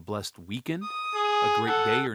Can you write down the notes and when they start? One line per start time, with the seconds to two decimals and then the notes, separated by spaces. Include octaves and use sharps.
0.83 D#6
1.15 G#4
1.67 A4 F#5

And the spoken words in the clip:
blessed weekend, a great day or